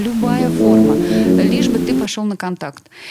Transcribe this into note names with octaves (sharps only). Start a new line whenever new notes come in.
A1
E2
A2
D3
F3
A2
F#2
A#1
F2
C3